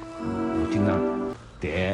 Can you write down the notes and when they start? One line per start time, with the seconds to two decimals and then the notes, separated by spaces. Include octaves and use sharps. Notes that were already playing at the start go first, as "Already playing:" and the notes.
Already playing: E4
0.19 F#3 A#3 C#4
0.70 G3 B3 D4